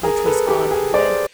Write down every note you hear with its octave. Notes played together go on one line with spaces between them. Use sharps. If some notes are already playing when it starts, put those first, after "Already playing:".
G#4 A#4
A4 B4
G4 A4
G#4
C5 D5